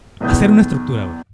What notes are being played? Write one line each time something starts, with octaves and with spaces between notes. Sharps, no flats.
B1 E2 B4 D#6 G6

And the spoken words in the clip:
hacer una estructura, güey?